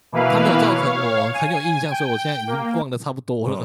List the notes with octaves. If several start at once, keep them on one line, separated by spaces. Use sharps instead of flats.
B2 E3 A#3 E4 B4 F5
C#5 F5
G#5
G5
A#3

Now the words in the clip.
他没有造成我很有印象，所以我现在已经忘得差不多了。